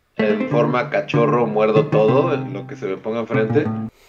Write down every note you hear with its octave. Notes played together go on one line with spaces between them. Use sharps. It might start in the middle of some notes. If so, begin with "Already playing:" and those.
A3
A3
C4
D3
D3
D#3
D#3
C3
C3
A#2
A2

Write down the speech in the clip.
en forma cachorro, muerdo todo, lo que se me ponga enfrente